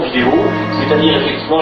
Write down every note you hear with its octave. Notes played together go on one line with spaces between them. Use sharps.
A2 F3 D#4 C#5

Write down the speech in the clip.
vidéo, c'est-à-dire effectivement